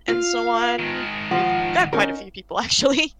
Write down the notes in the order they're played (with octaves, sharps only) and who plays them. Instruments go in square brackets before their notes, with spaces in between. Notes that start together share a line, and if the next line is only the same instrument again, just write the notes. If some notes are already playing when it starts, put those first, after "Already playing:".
[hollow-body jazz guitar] F4 [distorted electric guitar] F5
[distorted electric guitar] G#2 D#3
[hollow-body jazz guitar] F3 [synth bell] F#5
[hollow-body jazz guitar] C#4 D#4 A#4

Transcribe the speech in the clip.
and so on. We've we've got quite a few people actually.